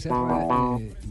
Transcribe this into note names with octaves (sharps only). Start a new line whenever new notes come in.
B2
E2
B2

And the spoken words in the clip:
ser, eh, eh,